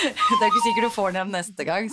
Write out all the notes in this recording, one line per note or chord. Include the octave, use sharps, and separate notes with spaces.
D#6
C6
A#5
D#6
A#5